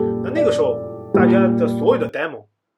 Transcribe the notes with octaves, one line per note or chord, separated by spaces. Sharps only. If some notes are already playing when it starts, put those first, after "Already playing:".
Already playing: A#2 G3 G4 A4
D5
A#2 G3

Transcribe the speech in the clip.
那那个时候，大家的所有的 demo